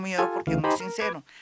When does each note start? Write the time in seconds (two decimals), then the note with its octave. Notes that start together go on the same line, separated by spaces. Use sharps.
0.18 F4 G4 A4 G#5
0.47 D2 C#3 E3 F5
0.64 D#4 G4 C5 G#5 A#5 B5
0.80 A#4
1.00 B4 D6 G#6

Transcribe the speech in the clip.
miedo porque es muy sincero.